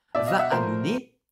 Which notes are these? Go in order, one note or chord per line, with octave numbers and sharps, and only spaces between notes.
B2 D5 E5
D#5 F5
E5 F#5
A2 F3 A#4 C5